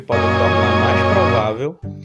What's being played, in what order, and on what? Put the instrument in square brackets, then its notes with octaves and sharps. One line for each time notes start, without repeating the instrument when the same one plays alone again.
[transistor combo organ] F#2 A#2 C#5 D#5 G#5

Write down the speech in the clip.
podem tornar mais provável